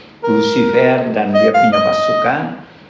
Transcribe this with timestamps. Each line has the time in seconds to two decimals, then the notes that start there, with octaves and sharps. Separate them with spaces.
0.24 A#4
1.34 D#5
1.54 F5
1.73 D#5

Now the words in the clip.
Lucifer dan dia punya pasukan.